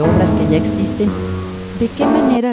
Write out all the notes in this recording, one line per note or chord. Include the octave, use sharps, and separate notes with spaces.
E2 G#2 A3 D#4 G#5
F#2
A3 A#3 C#4 E4 F#4 G4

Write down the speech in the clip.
obras que ya existen, ¿De qué manera